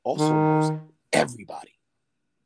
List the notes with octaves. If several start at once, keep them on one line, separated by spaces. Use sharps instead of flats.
D#3